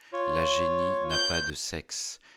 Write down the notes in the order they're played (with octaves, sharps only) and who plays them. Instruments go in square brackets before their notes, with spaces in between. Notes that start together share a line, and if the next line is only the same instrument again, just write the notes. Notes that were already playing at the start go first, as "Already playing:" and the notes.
[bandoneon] F4 C#5
[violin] G6